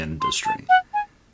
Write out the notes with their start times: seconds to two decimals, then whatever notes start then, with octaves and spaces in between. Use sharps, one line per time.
0.21 C6
0.45 A5
0.69 F#5
0.94 G#5